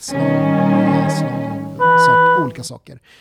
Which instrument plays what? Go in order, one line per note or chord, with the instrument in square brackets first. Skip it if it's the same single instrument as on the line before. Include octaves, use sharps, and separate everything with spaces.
[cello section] D#3 G3 C#4
[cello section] E3 [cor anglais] B4